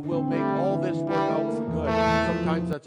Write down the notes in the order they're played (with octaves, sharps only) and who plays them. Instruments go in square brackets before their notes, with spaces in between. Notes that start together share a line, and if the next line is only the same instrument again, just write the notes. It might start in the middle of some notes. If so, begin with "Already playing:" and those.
Already playing: [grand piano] D3
C4
[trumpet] G3 [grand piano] A3
[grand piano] D3
E3
E3
[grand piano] E3 [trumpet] G3
[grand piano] A3
A#3
E2
[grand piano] E3 [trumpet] A3
[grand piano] E2
F3
F3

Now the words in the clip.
will make all this work out for good. Sometimes that's